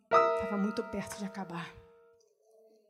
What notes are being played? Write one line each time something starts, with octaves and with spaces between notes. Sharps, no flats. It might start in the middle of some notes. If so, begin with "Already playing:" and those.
A#4 E5 D#6 E6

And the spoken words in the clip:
estava muito perto de acabar.